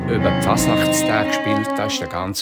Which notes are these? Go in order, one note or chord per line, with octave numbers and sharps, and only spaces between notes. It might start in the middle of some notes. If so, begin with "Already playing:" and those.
Already playing: E2 C3 D#3 F#3
C#4
C4 D#4
C#4
C4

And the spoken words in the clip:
über die Fasnachtstage spielt, das ist eine ganz